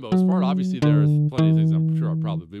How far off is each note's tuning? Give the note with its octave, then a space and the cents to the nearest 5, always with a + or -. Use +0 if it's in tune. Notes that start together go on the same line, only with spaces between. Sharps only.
F#3 +0
D3 +25
D#3 +45